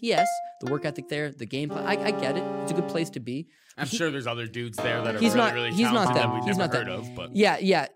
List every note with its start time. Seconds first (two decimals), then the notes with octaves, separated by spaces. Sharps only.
0.18 F5
0.66 F4
1.69 C#3 G3
4.78 D3 E3 G3 D#4 F4 A4
5.05 A3 A4
5.24 D#3 G#4 C5
5.47 G#4
6.05 B2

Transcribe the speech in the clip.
Yes. The work ethic there, the game plan. I, I get it. It's a good place to be. I'm sure there's other dudes there that are He's really, not. really he's not talented them. that we've he's never not heard them. of. But yeah, yeah.